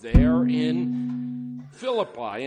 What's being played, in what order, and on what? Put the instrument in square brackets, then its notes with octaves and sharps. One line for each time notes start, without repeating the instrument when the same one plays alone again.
[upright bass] C#3 B3